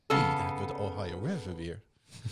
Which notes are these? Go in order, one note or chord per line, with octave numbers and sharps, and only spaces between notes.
C#3 B3 A4